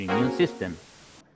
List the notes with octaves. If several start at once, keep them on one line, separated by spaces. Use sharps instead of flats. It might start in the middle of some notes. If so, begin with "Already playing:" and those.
A#3 C4 C#4 F#4 G#4 A#4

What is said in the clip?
immune system.